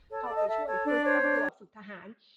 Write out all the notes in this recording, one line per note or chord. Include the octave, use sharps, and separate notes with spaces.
A4 C#5
D5
A4
D#5
A4 E5
A4 C#5
D4 D5
C5 C#5
D4